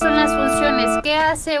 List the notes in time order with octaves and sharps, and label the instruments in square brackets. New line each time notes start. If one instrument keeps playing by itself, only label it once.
[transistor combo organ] A3 E4 E5 F#5 D6 E6